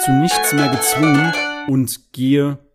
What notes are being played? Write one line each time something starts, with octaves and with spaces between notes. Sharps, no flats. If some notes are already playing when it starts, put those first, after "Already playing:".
Already playing: F#4
A3 G#5
F#5
E5 G#5
A4 G#5
F#5
E5
D5 F#5
D4 F#5
G#5
D5 F#5